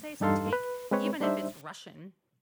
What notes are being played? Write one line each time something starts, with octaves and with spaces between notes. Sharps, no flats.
E2 G2 D#4 A4 F5 C6
B4
G#3 C4 B4 C#5
G3 D4 D#4 C5 E5